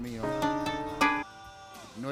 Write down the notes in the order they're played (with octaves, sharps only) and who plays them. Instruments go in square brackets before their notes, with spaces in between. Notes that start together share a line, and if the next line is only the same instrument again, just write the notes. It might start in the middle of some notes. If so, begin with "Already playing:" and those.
[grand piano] C#3 D#4
[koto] D4
A4
[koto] D4 G#4 B4 [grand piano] D6 D7